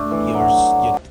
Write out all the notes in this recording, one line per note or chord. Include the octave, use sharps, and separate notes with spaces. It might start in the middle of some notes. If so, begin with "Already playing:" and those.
Already playing: A3 D4
E3
F#3